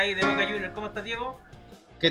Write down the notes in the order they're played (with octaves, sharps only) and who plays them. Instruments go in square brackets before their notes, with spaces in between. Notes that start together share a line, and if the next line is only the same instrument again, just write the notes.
[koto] G#3 C#4 F4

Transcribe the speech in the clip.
ahí de Boca Juniors. ¿Cómo estás, Diego? ¿Qué